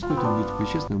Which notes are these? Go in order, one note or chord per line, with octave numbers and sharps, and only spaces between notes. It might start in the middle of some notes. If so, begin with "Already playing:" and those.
F4
C4
B3
D4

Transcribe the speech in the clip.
какой-то убыток, вещественный